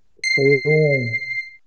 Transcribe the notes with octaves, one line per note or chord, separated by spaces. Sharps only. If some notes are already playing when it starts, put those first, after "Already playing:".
C7